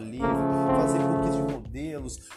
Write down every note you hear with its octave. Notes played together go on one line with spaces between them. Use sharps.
C#3 F3 A3 A#3
C4